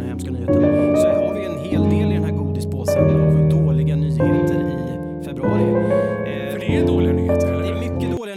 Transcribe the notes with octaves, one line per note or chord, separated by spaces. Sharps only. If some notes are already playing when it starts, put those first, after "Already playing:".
Already playing: F2 D3 F#3
G2 D3 F#3 A#3 C#5
D5
D5
D#5
D5
F#2 D#3 G#3
D5
D#2 D#3 G3 C#5
G2 D3 F3 C5
A2 F3 G#3 B4
B4
C5
C#5
F2 D3 F3 A3
D5
C2 C3 F3